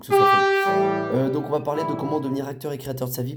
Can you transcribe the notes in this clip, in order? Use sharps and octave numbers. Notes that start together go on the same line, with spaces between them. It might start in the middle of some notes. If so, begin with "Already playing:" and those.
G4
A2 E3 G3
A2 E3 G3 E4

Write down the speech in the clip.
que ce soit fun. Euh, donc on va parler de comment devenir acteur et créateur de sa vie.